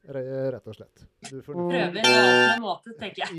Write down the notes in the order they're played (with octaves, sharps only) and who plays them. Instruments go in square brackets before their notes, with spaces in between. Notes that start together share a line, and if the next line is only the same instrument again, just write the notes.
[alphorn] F3
[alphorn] B2 [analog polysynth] G5 A5 F6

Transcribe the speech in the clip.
re- Rett og slett. Du er fornuftig. Prøver og alt med måte, tenker jeg.